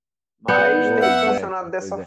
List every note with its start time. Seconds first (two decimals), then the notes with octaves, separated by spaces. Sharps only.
0.48 B3 D5 G6 C#7
1.01 E5 F#5